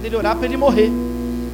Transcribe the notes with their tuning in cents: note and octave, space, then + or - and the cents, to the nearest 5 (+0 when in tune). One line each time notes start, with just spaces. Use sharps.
E4 +45
B3 -35